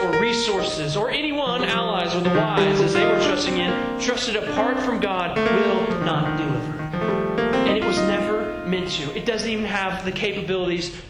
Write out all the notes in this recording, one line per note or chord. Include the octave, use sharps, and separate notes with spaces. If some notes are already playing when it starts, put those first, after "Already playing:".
Already playing: A#4
A#4
D#4
F3
G3
F3
F3
D#3
G3
G3
F4
D#4
D4
C4
C4
A#3
D4
C4
A3
A#3
F3
D#3
D3
D#3
D#3
F3
A3
G3
A#3
C4
D#4
F4
D#4